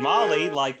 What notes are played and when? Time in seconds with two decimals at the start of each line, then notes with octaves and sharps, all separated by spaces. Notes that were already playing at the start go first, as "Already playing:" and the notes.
Already playing: G#4
0.16 D#3